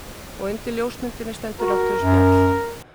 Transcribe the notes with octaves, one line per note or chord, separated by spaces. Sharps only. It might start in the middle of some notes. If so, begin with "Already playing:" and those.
F#4 A#4
F#2